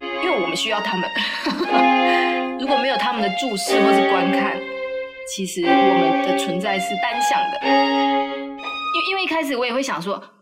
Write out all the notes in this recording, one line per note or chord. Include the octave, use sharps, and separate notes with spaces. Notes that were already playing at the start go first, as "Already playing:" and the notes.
Already playing: C#4 F4 G#4
C#6
A#5
C4 F4 G#4 G#5
G#5
F5
C#4 G4 D#5
C5
C#4 G4 C5
C#5
F5
G#5
C#4 G#4 A#5
D#6